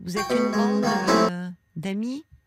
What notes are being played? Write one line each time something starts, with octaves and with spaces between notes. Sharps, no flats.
F#4 G5
B2
G#3
D#3 A#3 F#4
A3 C4 C#4 D#4 E4 G4